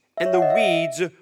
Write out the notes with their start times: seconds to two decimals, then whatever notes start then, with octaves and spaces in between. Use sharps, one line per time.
0.18 E5
0.26 C#5
0.34 F#5
0.42 D#5
0.50 E5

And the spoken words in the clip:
and the weeds